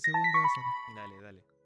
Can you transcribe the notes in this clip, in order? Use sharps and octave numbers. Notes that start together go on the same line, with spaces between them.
A#6
A5
B6
C#6
B5